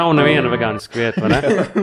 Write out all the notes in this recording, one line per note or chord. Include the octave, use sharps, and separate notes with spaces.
E2 B2 F#3 D5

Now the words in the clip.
nav neviena vegāniska vieta, vai ne?